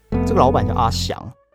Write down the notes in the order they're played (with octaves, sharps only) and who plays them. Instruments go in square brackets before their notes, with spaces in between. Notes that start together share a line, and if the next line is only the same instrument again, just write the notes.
[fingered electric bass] F1 F2 [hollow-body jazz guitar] A3 B3